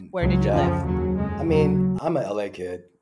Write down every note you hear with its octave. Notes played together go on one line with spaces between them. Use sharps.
C#2 C#3 F#3
F2 C#3 F3
D#2 C#3 F#3
F2 C#3 G#3
D#2 C#3 F#3